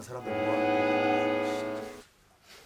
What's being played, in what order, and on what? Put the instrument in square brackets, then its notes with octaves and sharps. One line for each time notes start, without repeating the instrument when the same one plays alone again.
[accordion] A2 [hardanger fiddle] B3 G#4 [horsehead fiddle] D#4 F#5